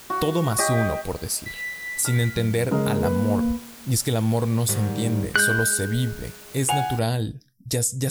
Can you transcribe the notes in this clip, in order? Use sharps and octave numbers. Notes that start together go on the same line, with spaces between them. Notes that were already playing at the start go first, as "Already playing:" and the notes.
F#4
G4 D#5
B6
F6
F#2
C#3 G#3 A#3 A#4
B4
G#2 D#3 G3
G#3 F#6 G6
F#5 G#5 F7